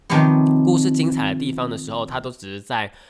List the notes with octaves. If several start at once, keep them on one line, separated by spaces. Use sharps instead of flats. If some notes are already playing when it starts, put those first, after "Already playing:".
C3 D#3 F3 F#3 B3